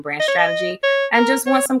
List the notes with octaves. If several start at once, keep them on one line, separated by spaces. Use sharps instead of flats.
D#5
C#5
D#5
C#5
A#4
C#5